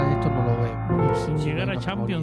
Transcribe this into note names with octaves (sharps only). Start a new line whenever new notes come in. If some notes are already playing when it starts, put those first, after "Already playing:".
Already playing: A1 A2 F#3 F4
C2 A#2 F3 A#3 F4
A4
A#4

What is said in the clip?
de esto no lo veo. Mm, sin llegar no a Champions,